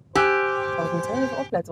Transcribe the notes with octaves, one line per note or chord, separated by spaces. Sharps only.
G4 C5 G#5 E6 F#6